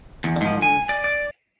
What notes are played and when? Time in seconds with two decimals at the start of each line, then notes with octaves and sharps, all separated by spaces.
0.24 E2
0.41 G#2 F3
0.62 G#5
0.89 D5
1.04 D5